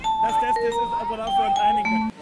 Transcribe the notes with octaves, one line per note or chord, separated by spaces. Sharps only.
A5
A5
A#4
A#5
G5
G#5
A3